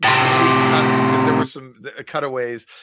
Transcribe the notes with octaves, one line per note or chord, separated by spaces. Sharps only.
A2 C3